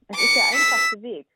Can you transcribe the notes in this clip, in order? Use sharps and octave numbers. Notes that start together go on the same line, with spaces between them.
D6 C#7
E6 B6